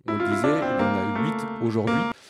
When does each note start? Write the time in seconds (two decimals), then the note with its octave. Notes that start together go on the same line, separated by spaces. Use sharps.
0.08 E4
0.20 F4
0.32 E4
0.44 D4
0.62 C4
0.79 A#3
1.15 A3
1.87 A#3